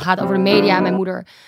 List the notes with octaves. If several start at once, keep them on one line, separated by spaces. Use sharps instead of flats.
C3 G3 C4 G4
D3 F3 B3 D4 F4
D3 G3 B3 D#4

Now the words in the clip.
gaat over de media, mijn moeder